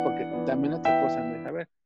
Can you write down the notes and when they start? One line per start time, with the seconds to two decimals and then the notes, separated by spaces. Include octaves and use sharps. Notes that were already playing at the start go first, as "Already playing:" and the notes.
Already playing: E3 B3 D4 F#5
0.31 E3 B3 D4
0.85 E3 B3 D4 E5 G5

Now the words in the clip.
porque también otra cosa de saber